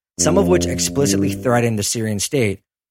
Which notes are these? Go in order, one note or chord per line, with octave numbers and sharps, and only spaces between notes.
F2
G2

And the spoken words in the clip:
some of which explicitly threatened the Syrian state.